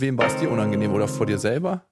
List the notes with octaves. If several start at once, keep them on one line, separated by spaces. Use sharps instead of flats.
C#2 D#3 F3 C4 A4 A#4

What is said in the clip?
wem war es dir unangenehm? Oder vor dir selber?